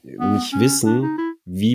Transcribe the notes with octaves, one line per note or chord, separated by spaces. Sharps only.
B3
C#4
D4
D#4
E4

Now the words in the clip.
nicht wissen, wie